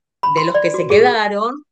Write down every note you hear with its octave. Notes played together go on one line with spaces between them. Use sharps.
B5
C6
D5
F#4
G#4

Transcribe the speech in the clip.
de los que se Ujú,